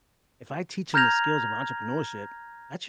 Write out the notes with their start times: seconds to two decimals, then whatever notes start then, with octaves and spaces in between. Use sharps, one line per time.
0.94 A#5 F6 G6 G#6 A#6 F7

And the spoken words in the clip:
If I teach them the skills of entrepreneurship, that's